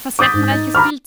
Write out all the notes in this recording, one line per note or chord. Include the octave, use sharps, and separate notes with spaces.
D6 D#6 G6 A6 B6
G#2
D#4
A#5 B5 D6 F6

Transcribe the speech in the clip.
facettenreiches Bild